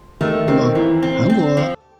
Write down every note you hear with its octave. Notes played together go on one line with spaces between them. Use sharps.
D#3 A3
D#3 C4
A#2 E3
C4
C4
F3